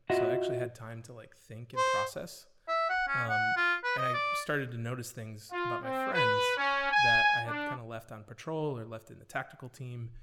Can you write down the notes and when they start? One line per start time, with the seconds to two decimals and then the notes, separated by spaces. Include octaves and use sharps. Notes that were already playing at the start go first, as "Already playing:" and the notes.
0.10 F4 F#4 D#5 E5 F#5
1.76 C5
2.68 E5
2.90 F#5
3.08 C#4
3.29 F#5
3.57 F4
3.84 B4
3.98 D#5
4.14 D5
5.52 F4
5.83 C4
6.14 B4
6.57 C#4
6.92 G#5
7.47 D4